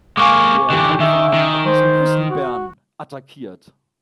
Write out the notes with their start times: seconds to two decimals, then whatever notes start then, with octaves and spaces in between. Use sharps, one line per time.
0.17 G#3 A#3 F5 G#5 C#6 D6
0.70 D3 E3 G4
1.00 D#3 E5
1.34 D#3
1.66 C5
2.30 F#4